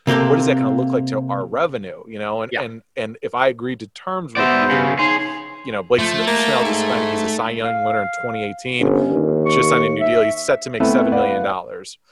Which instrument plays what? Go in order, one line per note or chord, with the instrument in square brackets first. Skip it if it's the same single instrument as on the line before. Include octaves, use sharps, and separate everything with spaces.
[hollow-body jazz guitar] C3 A#3 C4 G4 A4
[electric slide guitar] B3 F#4 [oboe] C5 [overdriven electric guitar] D5 E5
[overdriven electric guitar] C#3
[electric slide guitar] D#4 C#5 [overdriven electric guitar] G#4 [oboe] C6
[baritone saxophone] F3 [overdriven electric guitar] A3
[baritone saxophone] A#3
G#2
[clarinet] F5
[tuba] G1 [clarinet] C#4
[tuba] D#2
[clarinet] C#6
E5
[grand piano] A3 B3 C4 E4 B4 E5
B4 D5 F5 F#5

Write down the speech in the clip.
what is that going to look like to our revenue? You know, and Yeah. and and if I agreed to terms with you, you know, Blake Snell just signed. He's a Cy Young winner in 2018. Just signed a new deal. He's set to make seven million dollars.